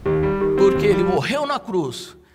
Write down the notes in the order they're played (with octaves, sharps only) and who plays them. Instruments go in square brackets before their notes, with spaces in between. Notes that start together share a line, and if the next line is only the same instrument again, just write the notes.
[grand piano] D#2 [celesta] G4
[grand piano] G3
[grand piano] D#3 [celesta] G4
[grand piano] C4
D#2
G3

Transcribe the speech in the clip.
Porque Ele morreu na cruz